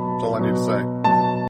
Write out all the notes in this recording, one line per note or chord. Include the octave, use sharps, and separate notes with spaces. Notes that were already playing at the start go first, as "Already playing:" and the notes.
Already playing: B2 F#3 A5 B5
B2 F#3
B2 F#3 A5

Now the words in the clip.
That's all I need to say.